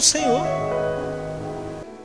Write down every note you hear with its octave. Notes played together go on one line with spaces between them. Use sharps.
G#1 D#5 F#5
C#5 E5
G#2 D#3
B4 D#5
G#1
G#2 D#3